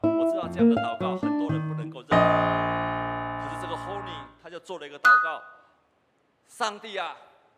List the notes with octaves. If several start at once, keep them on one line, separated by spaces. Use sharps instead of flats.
E4
F2
A#3
F5
F#3
D4
D#3
A#1 D#5
D#6 F#6